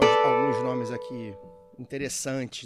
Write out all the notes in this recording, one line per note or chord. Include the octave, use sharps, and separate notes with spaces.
A4 B4 D5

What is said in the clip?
os- alguns nomes aqui interessantes